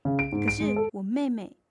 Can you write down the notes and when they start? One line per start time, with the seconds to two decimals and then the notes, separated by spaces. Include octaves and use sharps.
0.05 C#3
0.19 D7
0.32 G#2
0.48 D7
0.60 G#3
0.76 A4